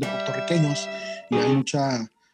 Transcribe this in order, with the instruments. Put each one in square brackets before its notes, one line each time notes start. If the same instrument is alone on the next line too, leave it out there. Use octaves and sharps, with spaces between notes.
[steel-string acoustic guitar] G3 [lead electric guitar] E5
[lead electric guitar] A#2 A3 [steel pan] G3 D4 [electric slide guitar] G#4